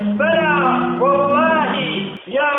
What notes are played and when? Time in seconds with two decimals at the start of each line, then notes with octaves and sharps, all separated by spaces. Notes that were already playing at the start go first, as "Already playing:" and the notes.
0.01 G#3
0.16 A2
0.33 F3
0.48 F3
0.65 B3
0.81 F3
0.97 F3
1.14 A2
1.30 B3
1.45 G3
1.62 G3
1.78 D#3
1.94 G3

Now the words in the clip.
بەلا والله يا